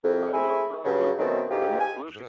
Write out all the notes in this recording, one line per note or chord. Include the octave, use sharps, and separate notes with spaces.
C2 F2
A3 C4 E4 G#4 G#5
G2 C#3 F#3
B2 D#3 F#3 A3 C4 C#4
D2 G#2 F4 G4
G#5